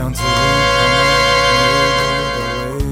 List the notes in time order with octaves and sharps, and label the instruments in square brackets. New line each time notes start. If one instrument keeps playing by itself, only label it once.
[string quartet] B4 C#5 F5 C6 G6